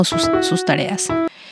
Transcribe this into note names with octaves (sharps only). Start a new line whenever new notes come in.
E4
E4
F#4
E4